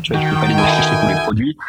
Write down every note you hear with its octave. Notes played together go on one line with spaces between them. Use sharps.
D#3 F#4 G5
A3 B3 E4 G#5